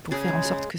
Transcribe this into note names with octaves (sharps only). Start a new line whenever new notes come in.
C#3 G#4
G#3
G#3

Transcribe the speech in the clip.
pour faire en sorte que